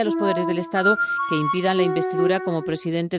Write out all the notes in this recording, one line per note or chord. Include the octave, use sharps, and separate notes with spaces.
E4
F6
C#6
F#4